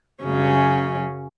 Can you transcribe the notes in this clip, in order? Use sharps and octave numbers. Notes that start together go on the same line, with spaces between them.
F#2 C#3 C#4